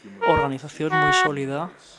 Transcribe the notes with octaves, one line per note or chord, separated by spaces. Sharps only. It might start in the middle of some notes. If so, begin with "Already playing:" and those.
A#4
F#4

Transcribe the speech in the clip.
organización muy sólida